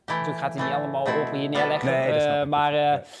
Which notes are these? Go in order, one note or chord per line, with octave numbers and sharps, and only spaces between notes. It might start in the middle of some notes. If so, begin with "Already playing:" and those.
E3 A3 E4 G4
A2 E3 A3
B2 A3 C4 E4
G3 B3 F#4 A4